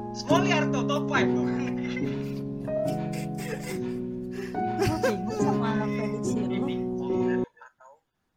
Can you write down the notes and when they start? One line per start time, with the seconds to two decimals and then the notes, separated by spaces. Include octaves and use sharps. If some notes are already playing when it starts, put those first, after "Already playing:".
Already playing: A#2 G#3 G#5
0.30 C#3 G#3
1.15 B2 F#3
2.01 C#3 G#3
2.68 D#5
2.76 E5
2.85 C#3 E3 G#3 F#5
3.69 F#3
3.75 B2
4.54 A#2 G#3 F#5
5.39 C#3 G#3
6.24 B2 F#3
7.10 B2 F#3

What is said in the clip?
Smoliar tuh top 5 bukan Gue bingung sama prediksi lo. Atau